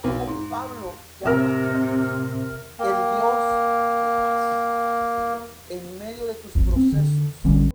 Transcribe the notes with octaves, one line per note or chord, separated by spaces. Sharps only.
B1
G#2
A2 C3 A#4 E5
A#3 G5
G#1 F2
C4
D3
A1 D3 G3 C#4